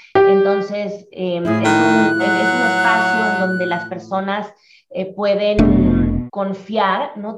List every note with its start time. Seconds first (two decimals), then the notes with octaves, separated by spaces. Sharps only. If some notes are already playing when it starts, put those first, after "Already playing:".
0.15 G4
1.45 A2 F3 E4 G#4
1.65 D#3 F#6
2.20 F#3
5.59 F1 B2 A3 D4